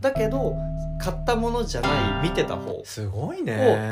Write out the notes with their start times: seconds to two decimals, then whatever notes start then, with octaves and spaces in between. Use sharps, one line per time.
0.15 D1 D#3 C4 E5
1.83 C3 G3 F5 G5